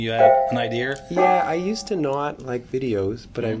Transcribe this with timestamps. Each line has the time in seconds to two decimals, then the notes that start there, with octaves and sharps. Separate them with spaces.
0.19 C5 E5 F5 G5
1.16 D#4 C#5 F#5 G5 D6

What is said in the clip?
You had an idea. Yeah, I used to not like videos, but I Mhm.